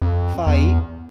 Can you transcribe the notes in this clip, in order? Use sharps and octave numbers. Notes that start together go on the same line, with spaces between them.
F2
E2